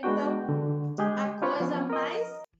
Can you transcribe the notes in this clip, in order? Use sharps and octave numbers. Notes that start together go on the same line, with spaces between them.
G#3 B3 D4 F#4 G5
D3
G#3 G4 G#4 G6
D4 F4 B4 C#5 D5
F3 B3 C#4
A#4 D#5